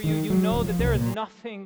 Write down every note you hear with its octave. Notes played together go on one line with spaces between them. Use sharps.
D#3
F#3
D1
F3
C2
A#2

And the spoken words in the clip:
you, you know that there is nothing